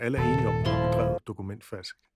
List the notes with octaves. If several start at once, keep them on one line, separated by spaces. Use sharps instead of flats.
D#1 A4
F3 E4 F4 C6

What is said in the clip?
Alle er enige om, at hun har bedrevet dokumentfalsk.